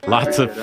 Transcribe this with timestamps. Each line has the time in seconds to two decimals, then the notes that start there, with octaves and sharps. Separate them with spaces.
0.03 C#4
0.14 D4
0.24 F#3